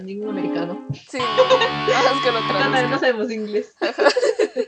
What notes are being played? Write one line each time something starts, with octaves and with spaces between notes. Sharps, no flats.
C4 D4 G#4
D3 F#4